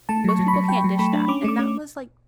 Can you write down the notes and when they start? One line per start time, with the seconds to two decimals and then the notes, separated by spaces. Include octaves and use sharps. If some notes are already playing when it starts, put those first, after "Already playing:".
0.09 A3 A5
0.24 F#3 C#6
0.39 F#3
0.48 B5
0.54 F#3
0.68 F#3 G5
0.84 F#3
0.99 A3 B5
1.13 D4
1.28 C#4 D6
1.44 A3 D6
1.59 C#4